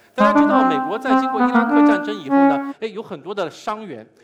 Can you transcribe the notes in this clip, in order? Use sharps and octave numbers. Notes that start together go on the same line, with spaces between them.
G#3
D4
C4
C4
B3
A#3
D4
C#4